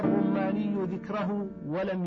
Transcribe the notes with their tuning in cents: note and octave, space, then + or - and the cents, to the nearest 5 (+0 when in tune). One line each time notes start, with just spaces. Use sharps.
D#3 +45 A3 +40 D4 +0